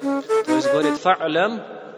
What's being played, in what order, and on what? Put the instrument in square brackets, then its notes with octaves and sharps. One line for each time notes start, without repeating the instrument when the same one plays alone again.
[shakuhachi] C#4
A4
D#4
C#5
D4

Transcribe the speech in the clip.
то есть говорит «фа'лям»